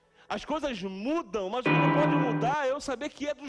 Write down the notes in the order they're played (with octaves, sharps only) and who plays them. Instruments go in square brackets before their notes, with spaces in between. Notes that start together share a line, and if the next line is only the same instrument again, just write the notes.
[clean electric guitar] D#3 E3 D4 G4 B4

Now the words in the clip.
as coisas mudam, mas o que não pode mudar é eu saber que é do